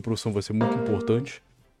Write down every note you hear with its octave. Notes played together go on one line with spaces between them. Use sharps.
G#3 A#3 G4 C5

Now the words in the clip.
profissão vai ser muito importante.